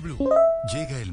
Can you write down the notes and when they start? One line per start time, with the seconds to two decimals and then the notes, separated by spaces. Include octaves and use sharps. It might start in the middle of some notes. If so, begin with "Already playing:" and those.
0.20 C#4
0.26 C5
0.31 D#5
0.36 E5